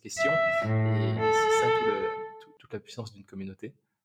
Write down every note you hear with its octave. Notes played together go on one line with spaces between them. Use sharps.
E5
A2
A4